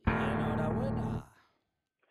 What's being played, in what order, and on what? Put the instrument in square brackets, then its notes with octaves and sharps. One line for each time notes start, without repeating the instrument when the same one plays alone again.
[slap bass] D#1 E2 G2 A3